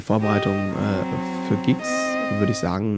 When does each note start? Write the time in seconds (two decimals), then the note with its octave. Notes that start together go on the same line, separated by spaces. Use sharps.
0.21 G4 D#5
0.70 F#3 C4
1.82 C4 D#5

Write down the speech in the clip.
Vorbereitung äh, für Gigs, würde ich sagen,